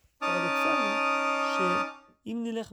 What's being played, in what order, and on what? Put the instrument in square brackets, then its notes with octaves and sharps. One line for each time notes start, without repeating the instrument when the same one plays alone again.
[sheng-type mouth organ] C#4 D#4 A5 D6 D#6 F6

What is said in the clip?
פרדוקסלי, שאם נלך